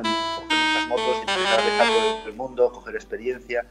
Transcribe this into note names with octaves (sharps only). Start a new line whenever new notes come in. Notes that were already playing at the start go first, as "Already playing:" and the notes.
E4
D#4
A3
G3
F#3
G3
G#3
A#3
A3